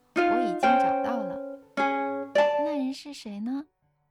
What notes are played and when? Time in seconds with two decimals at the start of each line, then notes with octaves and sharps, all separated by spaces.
0.16 D#4 F4 F5
0.63 C#4 C5 G5
1.77 C#4 G#4
2.35 D5 A5